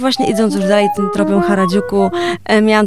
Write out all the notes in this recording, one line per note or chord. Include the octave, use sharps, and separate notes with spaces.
G5
E5
D4
D5
G#5
G#4
D#4
F4
C#6
B4
F5
F4